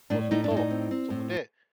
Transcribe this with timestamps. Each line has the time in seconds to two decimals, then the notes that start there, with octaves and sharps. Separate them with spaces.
0.10 A2 D4
0.31 A2 D#4
0.44 D4
0.51 A2
0.57 D#4
0.71 C4
0.91 C4
1.10 A2